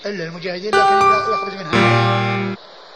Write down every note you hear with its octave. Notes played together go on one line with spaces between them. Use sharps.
G4 F#6
D6
A#2 G3